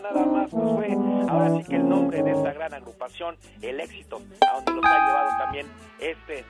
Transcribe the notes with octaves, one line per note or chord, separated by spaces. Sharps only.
C4 D4 D#4
E3 A3 A#3
G3 G#3 B3
E3 D4
C#3 F3 A#3 C4 C#4
G#2 D3 D#3 C#4 D#4 C#5
G5
E4
G5 G#5 D#6